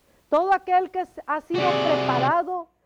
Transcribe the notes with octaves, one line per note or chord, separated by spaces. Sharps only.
C3 F#4 G#4 D5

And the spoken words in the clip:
Todo aquel que ha sido preparado